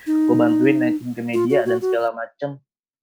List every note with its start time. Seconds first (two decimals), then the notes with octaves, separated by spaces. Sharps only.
0.07 D#4
1.33 F4
1.50 F#4
1.66 F#4
1.81 F#4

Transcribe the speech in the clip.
gua bantuin naikin ke media dan segala macem.